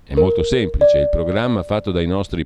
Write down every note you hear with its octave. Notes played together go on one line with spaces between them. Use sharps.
A#4
D5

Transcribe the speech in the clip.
è molto semplice, il programma fatto dai nostri